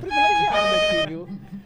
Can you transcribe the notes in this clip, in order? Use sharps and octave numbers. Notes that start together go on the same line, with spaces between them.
G#5
D#5